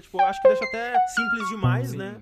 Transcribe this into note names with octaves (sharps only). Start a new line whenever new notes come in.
G5
C5
C7
F#5
F6
C#6
B2